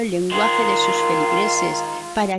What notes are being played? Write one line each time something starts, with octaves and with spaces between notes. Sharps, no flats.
D#3 G#3 F4 C6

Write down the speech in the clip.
el lenguaje de sus feligreses para